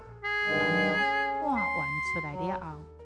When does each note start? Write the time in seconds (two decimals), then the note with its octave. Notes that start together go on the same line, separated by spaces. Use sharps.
0.24 G#4
0.45 G2 D#3 G#3
0.98 C#4
1.57 C6
2.31 F#3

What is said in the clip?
就安尼哦，看完出来了后，